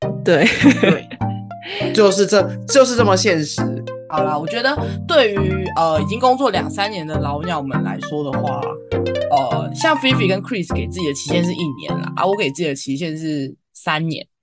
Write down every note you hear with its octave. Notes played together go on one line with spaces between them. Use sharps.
C3 D#3 G3 D#5
F5
A#2 F3 A#3 D#4 D5
D5
F5
A2 G3 A#3 D4 G5
F5
C3 G3 D4 F4 D#5
D5
A#2 G3 D4 C5
A#4
A2 G3 D4
A#4
A#2 A3 C4 F4 C5
C5
C3 G3 C4 D5
D5
G2 D#3 G3 A#3
F2 D3 A3 D#4 D#5
F5
A5
G2 D#3 G3 C6
G5
G2 D#3 A3 C4 D#4
A5
F2 C3 G3 C4 D5
A4
D#3 G3 C4 F4 A#4
D5
A#2 G3 A#3 D4 C5
C5
A#4
G2 F3 C4 F4 A#4
C5
D5
D#5
F5
C3 D#3 A#3 D#4 F5
A5
A#5
C3 F3 C4 D#4 D6
F2 D#3 G3 C4 F4
C6
A#2 G3 A#3 D#4 A5
A#5
C6
D3 F3 C4 F4 C6
A#5
A#5